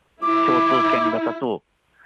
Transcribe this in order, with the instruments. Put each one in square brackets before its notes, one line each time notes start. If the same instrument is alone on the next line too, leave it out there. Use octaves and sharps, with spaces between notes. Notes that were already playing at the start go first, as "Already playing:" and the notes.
[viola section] E4 [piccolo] D6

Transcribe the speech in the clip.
共通券型と